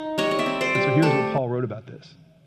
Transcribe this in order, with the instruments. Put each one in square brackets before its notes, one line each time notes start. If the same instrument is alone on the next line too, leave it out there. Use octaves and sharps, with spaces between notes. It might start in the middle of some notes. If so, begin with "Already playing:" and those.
Already playing: [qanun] D#4
G3 C#5 D#5
D#5
D5 E5
C4
C5 D5
G3
A3 G4 A4